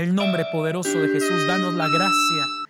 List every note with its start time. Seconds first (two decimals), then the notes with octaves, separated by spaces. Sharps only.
0.20 D5 E5
0.85 D4 G4
1.22 D#5
1.82 E6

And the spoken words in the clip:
el nombre poderoso de Jesús, danos la gracia